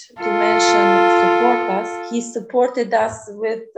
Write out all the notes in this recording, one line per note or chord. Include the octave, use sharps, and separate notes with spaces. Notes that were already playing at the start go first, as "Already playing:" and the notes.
F4 A4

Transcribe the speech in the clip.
to mention support us. He supported us with